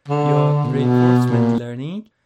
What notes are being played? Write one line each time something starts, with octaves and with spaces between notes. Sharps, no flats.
D3
A#2
B2
A#2